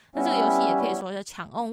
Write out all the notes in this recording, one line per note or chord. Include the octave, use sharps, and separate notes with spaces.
G3 B3 C#4 E4